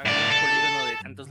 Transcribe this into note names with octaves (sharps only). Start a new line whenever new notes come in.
A2 D5
A4